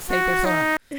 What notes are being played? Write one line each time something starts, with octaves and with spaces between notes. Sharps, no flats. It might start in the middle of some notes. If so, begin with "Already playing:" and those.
F#4
D#4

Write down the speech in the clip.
seis personas.